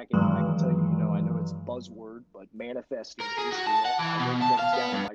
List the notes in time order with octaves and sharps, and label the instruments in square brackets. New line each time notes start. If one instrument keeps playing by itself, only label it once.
[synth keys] G2 D#3 E3 F#3 G#3
[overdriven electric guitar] A#4
G#4
F#4
A5
F#5
E3
B2
A5
F5
B3
G2